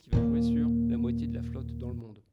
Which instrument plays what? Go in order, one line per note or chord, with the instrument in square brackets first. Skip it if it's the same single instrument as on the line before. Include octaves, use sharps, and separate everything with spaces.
[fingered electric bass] D#2 A#2 A#3